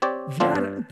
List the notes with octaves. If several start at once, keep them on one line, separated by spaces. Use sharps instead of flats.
C4 G4 C#5 D5
A2 D3 F3 C4 D4 F4
G2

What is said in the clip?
wiara,